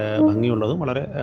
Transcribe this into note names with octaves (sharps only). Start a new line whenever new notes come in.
D#4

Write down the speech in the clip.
ഭംഗിയുള്ളതും വളരെ